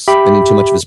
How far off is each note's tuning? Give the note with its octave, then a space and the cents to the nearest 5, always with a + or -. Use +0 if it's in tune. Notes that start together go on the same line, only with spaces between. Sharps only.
G4 +0 E5 +0 B5 +0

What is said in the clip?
spending too much of his